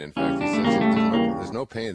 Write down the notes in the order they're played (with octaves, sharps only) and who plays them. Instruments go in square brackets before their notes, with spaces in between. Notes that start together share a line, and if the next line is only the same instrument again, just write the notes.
[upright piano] D#2 C#3 E3 G3 [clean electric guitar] C#4
[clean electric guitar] D4
A3
[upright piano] D#2 C#3 E3 G3 [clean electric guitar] A#3
[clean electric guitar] A3
A3
[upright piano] D#2 C#3 E3 G3 [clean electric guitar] A#3